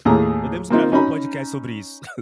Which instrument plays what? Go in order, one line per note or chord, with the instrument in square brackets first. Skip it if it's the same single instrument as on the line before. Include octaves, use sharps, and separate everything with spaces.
[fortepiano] D#2 A2 A3 G#4 A#5
A#3 C4 D#4 F4
C#4 D#4 A#5 B5